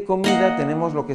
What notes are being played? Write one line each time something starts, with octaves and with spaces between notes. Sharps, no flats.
A#3 D#5 F#5